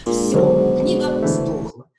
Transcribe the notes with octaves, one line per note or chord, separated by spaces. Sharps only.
A#2 G#3 D4 G#4
B2 D3 D#3 F#3 C5
D3 E3 A3